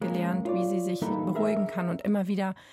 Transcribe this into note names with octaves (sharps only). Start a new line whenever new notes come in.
G#3 A#3 C#4
F4 C#5 D5
E3 G3 A#3 D#4 A4 B4
G#4 A#4 E5